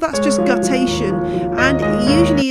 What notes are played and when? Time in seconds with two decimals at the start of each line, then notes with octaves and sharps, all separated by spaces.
0.13 G#3 C#5
0.38 F3
0.63 F3
0.87 D#2
1.10 F3
1.34 F3
1.58 D#2 D#5
1.82 G#3 D#5
2.07 D#2 C#5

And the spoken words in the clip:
that's just guttation, and it usually